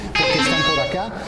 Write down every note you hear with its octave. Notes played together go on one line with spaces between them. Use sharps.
G#4
C5
A4
C4
C#5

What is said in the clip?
por qué están por acá,